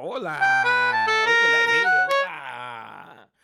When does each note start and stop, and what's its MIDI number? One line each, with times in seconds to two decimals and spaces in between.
0.41 0.61 79
0.65 0.89 71
0.93 1.02 81
1.07 1.22 69
1.26 1.66 70
1.67 1.82 70
1.85 2.03 78
2.09 2.21 73